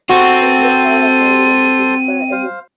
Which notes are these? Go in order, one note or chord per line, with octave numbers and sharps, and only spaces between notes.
C4 F#4 A4 C5 C6 D#7
C5 F5